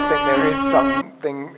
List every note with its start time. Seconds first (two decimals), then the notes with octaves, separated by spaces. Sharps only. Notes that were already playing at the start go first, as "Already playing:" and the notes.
Already playing: D4
0.36 C#4